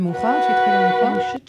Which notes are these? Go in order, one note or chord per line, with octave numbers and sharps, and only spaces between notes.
F#4 B4